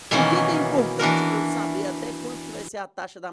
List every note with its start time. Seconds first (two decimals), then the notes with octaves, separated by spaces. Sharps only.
0.11 B2 D#3 E3 F#3 A#3 C#4
0.99 E3 D4 F#4 A#4